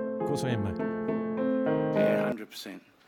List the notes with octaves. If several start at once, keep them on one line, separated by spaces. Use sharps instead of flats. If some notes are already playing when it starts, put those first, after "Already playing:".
Already playing: A3 C4 C5
F3 G#4
A3
A3
A3
C4
D#3
G#3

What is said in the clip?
Of course I am, mate. Yeah, hundred percent.